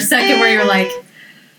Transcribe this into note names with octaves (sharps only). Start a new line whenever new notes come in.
G4
B4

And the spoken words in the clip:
second where you're like,